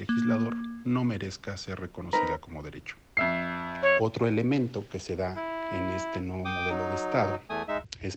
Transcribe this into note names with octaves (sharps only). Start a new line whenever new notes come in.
A#3
C4 D#4 A#4 B4 A#5
F2 E5 C7
C#5
E4
G5 D6 D#6
F#3 D#4
E2 A3 G#5 D#6
G#3 D#4 E5